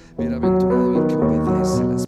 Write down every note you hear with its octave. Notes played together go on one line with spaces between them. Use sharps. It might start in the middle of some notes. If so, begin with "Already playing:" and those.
D#2
F#3
B3
D#3
D#2
F#3
B2